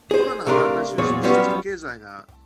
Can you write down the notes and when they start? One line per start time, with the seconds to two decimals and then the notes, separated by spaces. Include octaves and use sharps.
0.11 G#4 C5
0.47 C3 A3 D4 A#4 F5 C6
0.98 E2 A#2 F#3 G#4 C5 C#5
1.23 F#3 G3 B3 C#4 F4